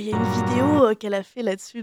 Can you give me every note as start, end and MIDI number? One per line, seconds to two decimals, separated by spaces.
0.13 0.79 43
0.13 0.79 46
0.13 0.79 54
0.13 0.79 82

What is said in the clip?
il y a une vidéo euh, qu'elle a fait là-dessus.